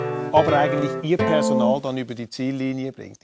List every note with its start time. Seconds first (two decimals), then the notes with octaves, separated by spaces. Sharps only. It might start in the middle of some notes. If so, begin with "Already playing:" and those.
Already playing: B2 D3
0.36 D3
0.48 C3 E3
1.19 A3 C4